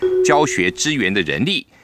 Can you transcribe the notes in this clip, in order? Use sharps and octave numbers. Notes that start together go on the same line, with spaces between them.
F#4